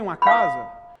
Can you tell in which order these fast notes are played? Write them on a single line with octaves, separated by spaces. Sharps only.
B5 F5 D#6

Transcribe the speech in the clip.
uma casa